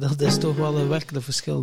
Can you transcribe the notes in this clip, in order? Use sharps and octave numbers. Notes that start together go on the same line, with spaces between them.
F#3
D3 D#3 F3 G3 C4 D#4 G#4
D#3 F3
F#3